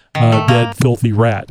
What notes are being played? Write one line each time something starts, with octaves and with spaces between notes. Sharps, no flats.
D#3
A3
A#3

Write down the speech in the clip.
uh, dead, filthy rat.